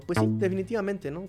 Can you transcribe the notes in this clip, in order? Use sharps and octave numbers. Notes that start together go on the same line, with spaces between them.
A2